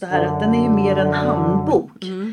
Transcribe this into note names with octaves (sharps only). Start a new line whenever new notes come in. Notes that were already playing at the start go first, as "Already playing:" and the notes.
F#2 D3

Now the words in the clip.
det här att den är ju mer en handbok.